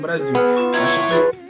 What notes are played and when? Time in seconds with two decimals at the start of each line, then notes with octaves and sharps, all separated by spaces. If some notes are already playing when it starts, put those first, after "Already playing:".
0.17 G#4
0.35 B3 E6 F6
0.57 F4 F#5 C#6 E7
0.74 E4 C#5 A#5
1.11 G#4 B4 B5 C6 A6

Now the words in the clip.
Brasil. Eu acho que